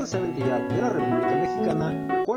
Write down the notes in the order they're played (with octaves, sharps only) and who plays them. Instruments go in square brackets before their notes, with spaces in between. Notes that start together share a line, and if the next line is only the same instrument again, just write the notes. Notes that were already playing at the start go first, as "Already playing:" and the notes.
Already playing: [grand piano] E3
[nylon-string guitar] B2
[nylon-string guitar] B2 [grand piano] C#4
[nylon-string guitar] B2
[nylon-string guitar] B3 [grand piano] F#4
[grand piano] E4
[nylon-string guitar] B2 [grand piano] F#4
[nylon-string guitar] A3
C#4
[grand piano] F#4